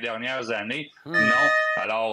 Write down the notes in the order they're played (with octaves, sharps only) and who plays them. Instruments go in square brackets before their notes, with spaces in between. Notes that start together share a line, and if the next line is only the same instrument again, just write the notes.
[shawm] D#5 [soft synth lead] A6